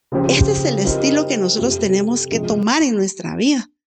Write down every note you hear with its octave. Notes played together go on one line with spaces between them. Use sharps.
C#3 F3 C4 G4 C5
G3 C4 D#4 A#4
F2 C3 G3
C3 F3 G#3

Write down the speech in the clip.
este es el estilo que nosotros tenemos que tomar en nuestra vida